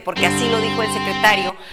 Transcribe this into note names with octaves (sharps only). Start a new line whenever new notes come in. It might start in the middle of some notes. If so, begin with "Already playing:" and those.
G2 D3 G3 C4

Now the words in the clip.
porque así lo dijo el secretario,